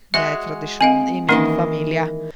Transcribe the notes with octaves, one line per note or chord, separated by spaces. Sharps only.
G#3 F#4 G#4 E5
C4 D#5 F5 G#5
D#3 E3 A#3 C#4 D#4 D#5